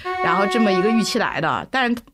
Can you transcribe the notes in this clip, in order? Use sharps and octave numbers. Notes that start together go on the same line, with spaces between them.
F#4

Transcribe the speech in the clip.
然后这么一个预期来的，但是